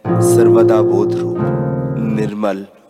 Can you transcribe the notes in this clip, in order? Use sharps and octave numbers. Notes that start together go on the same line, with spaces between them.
A#1 A2 F3 C4 D#4
D#2 C#3 A3 C4 D#4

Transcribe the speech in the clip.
सर्वदा बोध रूप निर्मल